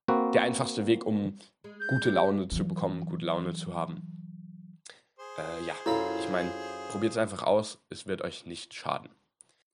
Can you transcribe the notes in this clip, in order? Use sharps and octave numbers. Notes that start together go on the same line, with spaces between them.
A#3 C4 F#4 B4
G#3
G6
G3 G#3 G4
E3 F#3
G#4 C5
F#2 E4 F4 A4 B5